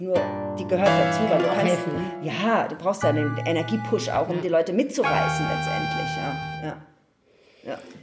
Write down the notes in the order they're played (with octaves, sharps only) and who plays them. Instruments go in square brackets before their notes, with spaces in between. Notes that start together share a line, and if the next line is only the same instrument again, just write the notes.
[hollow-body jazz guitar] G2 A#2 D4
[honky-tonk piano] E3 [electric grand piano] C#5 E5 F5
[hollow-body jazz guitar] F4 D5
[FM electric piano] A#2 G#5 D6 F#6 B6
[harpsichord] D#2 E5 F5 [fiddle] G5 [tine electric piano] G#5 C#6 F6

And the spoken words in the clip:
Nur die gehört dazu, Kann weil du auch kannst. helfen, ne? Ja, du brauchst da einen Energiepush auch, um die Leute mitzureißen letztendlich. Ja, ja. Ja.